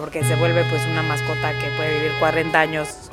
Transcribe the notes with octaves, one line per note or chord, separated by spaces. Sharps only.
B2 G#4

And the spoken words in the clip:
porque se vuelve pues una mascota que puede vivir 40 años